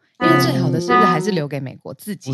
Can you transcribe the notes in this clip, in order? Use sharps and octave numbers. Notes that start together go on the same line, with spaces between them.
F3 B3
F#3 B3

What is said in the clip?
因为最好的是不是还是留给美国自己？